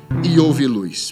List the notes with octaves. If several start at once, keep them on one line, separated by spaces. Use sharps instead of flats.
C3 E3 F3